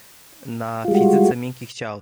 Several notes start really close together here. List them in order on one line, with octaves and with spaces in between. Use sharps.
F4 G#3 G3 F#4